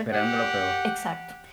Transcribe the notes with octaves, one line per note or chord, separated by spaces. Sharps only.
G4 F#5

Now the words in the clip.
Esperando lo peor. Exacto.